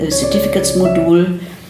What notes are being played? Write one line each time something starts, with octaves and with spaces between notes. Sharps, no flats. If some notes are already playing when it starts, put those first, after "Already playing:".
Already playing: C#2 C#3 F3 C#4
C#5
D5
C#5
E5